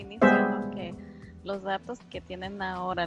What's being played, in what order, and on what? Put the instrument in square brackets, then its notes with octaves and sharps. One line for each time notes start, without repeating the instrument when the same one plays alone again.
[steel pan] G3 G#3 B3 G#4 C5 E5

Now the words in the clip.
inicio, ¿no? Que los datos que tienen ahora